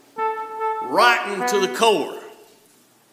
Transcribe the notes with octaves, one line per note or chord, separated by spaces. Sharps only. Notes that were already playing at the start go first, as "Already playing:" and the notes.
A4
A4
F#4
B3